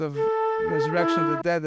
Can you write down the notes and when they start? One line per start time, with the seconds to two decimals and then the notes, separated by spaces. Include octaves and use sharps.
0.15 A4
0.97 E4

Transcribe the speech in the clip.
of resurrection of the dead